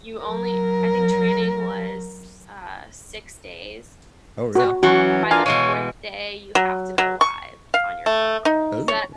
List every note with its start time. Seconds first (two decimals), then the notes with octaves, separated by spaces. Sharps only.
0.23 F#3 A#4
4.55 F#4
4.83 E3 F#3 C#4 F#4 F#5
5.31 D4 F4 A#4 F5 G#5
5.46 B2 E3 G#3 C#5
6.55 F#3
6.98 F#3
7.21 C#6
7.74 F5
8.06 A3
8.45 D#4
8.88 C#5